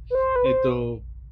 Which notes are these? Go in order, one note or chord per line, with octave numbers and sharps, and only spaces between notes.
B4
C5
B4
C5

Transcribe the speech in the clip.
えっと、